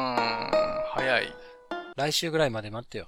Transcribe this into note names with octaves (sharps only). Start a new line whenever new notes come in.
A#4
D#5
B4
F4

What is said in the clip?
ん、早い。来週ぐらいまで待ってよ。